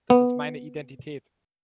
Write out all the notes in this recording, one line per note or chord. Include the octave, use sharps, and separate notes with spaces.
B3